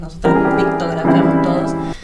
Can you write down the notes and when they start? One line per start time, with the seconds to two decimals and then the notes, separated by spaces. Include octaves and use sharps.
0.25 C#3 E3 G3 C4 E4 A#4
0.35 G#4
0.45 G4
0.56 G#4
1.04 C#3 E3 G3 C4 E4